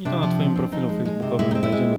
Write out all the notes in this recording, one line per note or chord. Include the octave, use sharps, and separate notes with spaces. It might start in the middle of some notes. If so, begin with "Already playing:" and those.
C3 D4
F3
C4
C4
F3 D#4
G#3
G#3
C3
G#3 E4
D#4
C4
E4
G#3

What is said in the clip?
I to na Twoim profilu facebookowym znajdziemy,